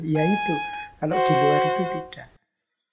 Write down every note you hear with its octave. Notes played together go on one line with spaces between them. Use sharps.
G#5
F#4 C5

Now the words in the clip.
Ya itu. Kalau di luar itu tidak.